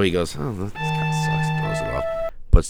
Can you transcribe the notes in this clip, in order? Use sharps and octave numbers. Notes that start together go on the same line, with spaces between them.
D#3 A5
E5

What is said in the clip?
he goes, "Oh, that kind of sucks." Throws it off. Puts